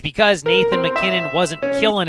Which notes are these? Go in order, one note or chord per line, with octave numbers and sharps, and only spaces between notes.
A#4
C4
E5
C#4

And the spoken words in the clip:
because Nathan MacKinnon wasn't killing